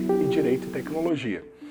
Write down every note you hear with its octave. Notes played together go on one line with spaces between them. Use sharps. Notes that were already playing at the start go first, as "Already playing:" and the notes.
Already playing: F#3 B3 E4
G4